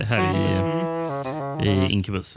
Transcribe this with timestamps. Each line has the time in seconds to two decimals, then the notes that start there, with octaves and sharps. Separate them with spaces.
0.18 F#3
0.33 E3
1.10 C#3
1.25 C3
1.33 D#3
1.40 C#3
1.56 D#3
1.65 C#3
1.75 C3